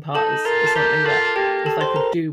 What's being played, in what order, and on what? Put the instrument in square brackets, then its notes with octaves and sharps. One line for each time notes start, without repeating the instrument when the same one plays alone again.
[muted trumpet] D#4 [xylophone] A4 A5
[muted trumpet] F4 [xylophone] A#4 A#5
[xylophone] A5
[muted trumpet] G4 [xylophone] A#4 A#5
[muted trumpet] F4 [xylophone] A4 A5
[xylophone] A5
[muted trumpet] A#3 [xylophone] G4 G5
[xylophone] A4 A5
C5 C6
A#4 A#5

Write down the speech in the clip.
part is is something that if I could do